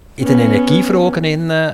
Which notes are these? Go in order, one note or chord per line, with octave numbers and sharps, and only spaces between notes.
B3 C#4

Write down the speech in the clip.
in den Energiefragen,